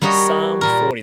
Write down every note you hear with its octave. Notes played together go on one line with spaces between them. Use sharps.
G3 A#3 F#4 C#5 D#5
A#2 G3 A#4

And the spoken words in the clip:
Psalm 40.